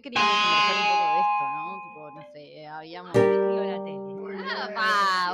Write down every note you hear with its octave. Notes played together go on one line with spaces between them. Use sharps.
G#5 C6
G3 G4 A#4